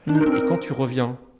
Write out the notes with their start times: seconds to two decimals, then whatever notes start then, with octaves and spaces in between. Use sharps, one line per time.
0.09 D4
0.15 D#4
0.21 A#4
0.26 C4
0.32 A#4